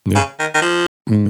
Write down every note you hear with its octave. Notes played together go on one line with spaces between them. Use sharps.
C#3
D#3
D#3
F3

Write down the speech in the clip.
Ja. Mhm.